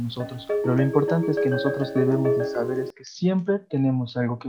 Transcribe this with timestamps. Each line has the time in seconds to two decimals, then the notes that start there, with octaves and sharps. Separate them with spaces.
0.20 C#4 D#5
0.34 C#4
0.49 G#4 D#5
0.64 E4
0.78 E4 D5
0.93 G#4
1.08 E4 D5
1.23 G#4
1.37 G#4 D5
1.51 C#4 C#5
1.66 G#4 D5
1.81 C#4 D#5
1.95 G#4 D#5
2.10 E4 E5
2.25 G#4 D#5
2.40 C#4 D5
2.55 F#4
2.69 C#4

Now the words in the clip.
nosotros. Pero lo importante es que nosotros debemos de saber es que siempre tenemos algo que